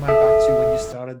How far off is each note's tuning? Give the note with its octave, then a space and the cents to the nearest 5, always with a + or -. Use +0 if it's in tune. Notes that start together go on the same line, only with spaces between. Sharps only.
A4 -20 E5 +0 D#6 -40